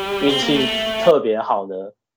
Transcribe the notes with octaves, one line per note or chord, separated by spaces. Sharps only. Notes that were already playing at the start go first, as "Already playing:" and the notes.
Already playing: G3
C4
A#3
A3